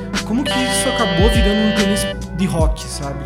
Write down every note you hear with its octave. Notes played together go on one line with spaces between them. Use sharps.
D5 G5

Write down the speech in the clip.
como que isso acabou virando um tênis de rock, sabe?